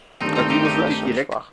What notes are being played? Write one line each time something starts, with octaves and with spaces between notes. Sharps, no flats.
G2 D#3 A3 C4 D4 D#4
C4 D#4
D#4 G4
D#4 G4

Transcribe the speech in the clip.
Also die muss wirklich direkt schwach.